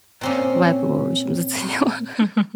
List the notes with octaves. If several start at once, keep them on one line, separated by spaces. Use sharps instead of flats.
A#2 C4 C#4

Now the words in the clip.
вайп его, в общем, заценил.